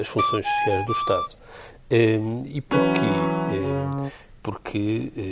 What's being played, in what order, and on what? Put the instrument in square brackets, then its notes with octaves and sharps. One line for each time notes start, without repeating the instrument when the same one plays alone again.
[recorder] D6
G#5
G#5
D6
[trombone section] E3 F#3 [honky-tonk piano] C#4 B4
[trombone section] C#3